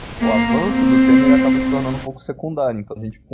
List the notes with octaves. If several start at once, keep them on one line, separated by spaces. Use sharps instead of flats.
A#3
C4